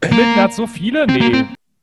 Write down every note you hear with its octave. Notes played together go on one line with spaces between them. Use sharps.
A#3
C4
A#3
C4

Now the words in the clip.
Hamilton hat so viele? Nee.